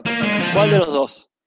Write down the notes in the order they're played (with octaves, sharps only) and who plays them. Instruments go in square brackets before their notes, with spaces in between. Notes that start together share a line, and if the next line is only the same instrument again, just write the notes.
[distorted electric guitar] A#3
G#3
F3
D#3